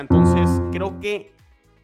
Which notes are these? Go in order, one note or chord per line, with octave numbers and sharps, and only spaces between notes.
F2